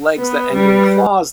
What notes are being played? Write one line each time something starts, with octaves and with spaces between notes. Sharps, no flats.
B3 B4
G3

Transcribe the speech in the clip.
legs that end in claws